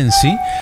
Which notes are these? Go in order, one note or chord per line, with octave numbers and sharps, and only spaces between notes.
G5
G5
F#5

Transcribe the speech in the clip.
En sí,